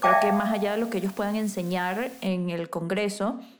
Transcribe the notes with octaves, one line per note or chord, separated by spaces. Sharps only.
D5 E5 F5 G5 A5 D6